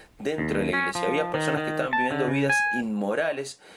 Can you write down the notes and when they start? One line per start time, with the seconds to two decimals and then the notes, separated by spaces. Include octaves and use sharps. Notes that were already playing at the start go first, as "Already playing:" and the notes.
0.38 D#2
0.73 C#4
0.95 F3
1.34 D#3
1.57 D#3
1.93 A5
2.11 D3
2.28 C#3
2.50 G#5